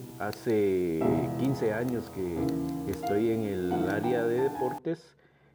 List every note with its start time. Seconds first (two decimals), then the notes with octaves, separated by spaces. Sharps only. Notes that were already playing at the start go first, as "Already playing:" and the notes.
Already playing: C2 B2 G3
1.01 E1 E2 C3 F3 G#3 E5
2.36 D#2 C#3 E3
3.03 F5
3.71 G#1 G2 E3 F#5
4.03 G5
4.38 A5
4.55 G#5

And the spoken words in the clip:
hace 15 años que estoy en el área de deportes,